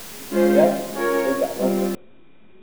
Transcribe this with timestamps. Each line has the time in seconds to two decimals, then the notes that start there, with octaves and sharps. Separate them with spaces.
0.31 G#3 C#4 F4 C5
0.94 C#4 F4 A#4 C#5
1.58 G3 C4 F4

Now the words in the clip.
Certo? Então tá, vamos lá.